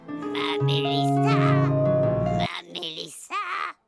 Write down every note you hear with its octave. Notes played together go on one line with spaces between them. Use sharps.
D4
G#4
G#4
C#3
F5
F#4
D#3
A1
D#5
F#3
A#1
F5